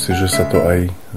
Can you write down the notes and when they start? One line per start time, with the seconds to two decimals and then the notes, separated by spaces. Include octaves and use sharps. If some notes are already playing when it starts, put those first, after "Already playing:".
Already playing: C#3 G#3
0.11 F#5
0.32 C#3 G#3 E5
0.54 E5